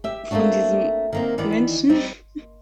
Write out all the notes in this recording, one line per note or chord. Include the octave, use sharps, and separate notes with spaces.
G4 E5
A3 A#3 C4 D4 F#4
D#3 A#3 C4
D#3 E3 B3 D#4 D5
G3 C4 D#4